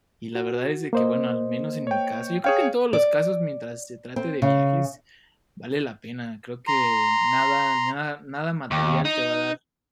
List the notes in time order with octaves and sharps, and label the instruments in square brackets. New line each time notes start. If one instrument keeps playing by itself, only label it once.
[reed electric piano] F#4
A#3 C5 D#5
[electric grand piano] C#5 G5
[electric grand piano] G#4 C#5 G5 [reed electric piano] F5
[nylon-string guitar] D5
C4
C#3
[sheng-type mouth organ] A#5 C6
[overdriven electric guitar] D#2
D#4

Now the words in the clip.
Y la verdad es de que, bueno, al menos en mi caso, yo creo que en todos los casos, mientras se trate de viajes, vale la pena. Creo que nada, nada, nada material te va a dar